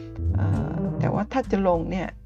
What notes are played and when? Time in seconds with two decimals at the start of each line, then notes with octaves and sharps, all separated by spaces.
0.18 E2
0.30 G2
0.41 G2
0.53 C#3
0.65 D#3
0.72 E3
0.76 G3
0.88 D#3
0.98 B2